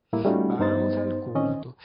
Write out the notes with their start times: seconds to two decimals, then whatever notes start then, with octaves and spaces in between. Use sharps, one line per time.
0.13 A2 G3 A#3 E4
0.25 G3 A3 C#4 D#4 F4 F#4
0.59 G2 B3 D#4 C5 A6
1.35 D#3 C4 C#4 D#5